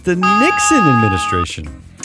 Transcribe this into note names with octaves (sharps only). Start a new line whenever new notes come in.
G#5 D#6